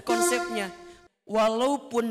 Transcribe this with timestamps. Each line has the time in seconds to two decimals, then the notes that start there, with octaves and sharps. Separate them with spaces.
0.09 F4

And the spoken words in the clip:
konsepnya? walaupun